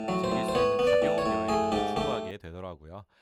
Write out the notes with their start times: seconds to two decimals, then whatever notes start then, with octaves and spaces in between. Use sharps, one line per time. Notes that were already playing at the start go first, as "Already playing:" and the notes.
Already playing: A2
0.08 F#3
0.24 C5
0.32 A2
0.48 C5
0.55 B3 C#5
0.79 B3
0.87 D5
1.02 A2
1.18 C#5
1.26 A2
1.49 A3 G#4
1.72 G#2 G4
1.96 A3 G4